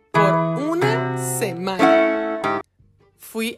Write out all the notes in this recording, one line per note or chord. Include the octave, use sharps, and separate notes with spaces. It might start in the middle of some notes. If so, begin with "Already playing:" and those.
E3 G#4
C3 F#4
A3 C#4 E4 D5 F#5
G#2 G4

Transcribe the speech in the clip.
por una semana. Fui